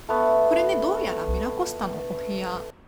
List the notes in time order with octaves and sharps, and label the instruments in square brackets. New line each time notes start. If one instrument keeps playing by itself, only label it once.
[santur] A3 B3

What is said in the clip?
これねどうやらミラコスタのお部屋